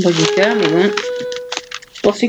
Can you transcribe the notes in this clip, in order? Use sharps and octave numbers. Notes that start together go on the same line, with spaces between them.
G#4
B4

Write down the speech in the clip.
producteurs, mais bon, pour ceux